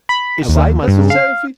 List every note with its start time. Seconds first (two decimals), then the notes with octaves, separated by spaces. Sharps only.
0.09 B5
0.49 D#2
0.88 G2
1.10 F5